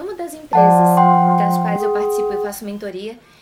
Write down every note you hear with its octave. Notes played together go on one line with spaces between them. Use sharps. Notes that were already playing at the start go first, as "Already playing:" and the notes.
F3 D5 F#5 A5
F#5 G5 C6
G#4